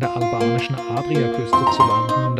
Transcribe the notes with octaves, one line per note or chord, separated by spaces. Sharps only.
F4
F4
A#3
A#3
F4
F4
A#3
F4
C4 C6
D#4 A#5
C6
C4
D#4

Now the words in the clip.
der albanischen Adriaküste zu landen und